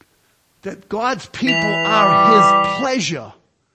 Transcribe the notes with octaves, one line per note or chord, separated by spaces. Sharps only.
E3 B6 F7
G3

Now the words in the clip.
that God's people are his pleasure.